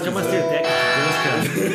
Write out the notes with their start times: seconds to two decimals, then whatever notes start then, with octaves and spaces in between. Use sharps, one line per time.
0.17 E4 B4
0.65 B2 F#4 G#4 G5 E6